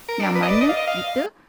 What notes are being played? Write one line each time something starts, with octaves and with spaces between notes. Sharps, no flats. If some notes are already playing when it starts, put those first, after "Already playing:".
A#4
D4
B4
D#5
D5
D#5
F5
D#5
F5